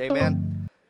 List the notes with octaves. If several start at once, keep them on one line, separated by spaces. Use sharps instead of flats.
C#4
G2 D3 F3 A3 C4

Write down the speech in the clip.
Amen?